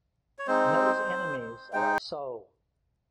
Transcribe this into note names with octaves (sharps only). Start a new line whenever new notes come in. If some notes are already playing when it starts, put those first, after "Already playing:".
C#5
G#3 C4 D#4 C5
G#3 D#4 G5